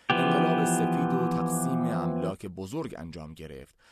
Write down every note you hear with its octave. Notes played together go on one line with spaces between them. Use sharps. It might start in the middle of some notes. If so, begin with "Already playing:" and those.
E3 F3 B3 G4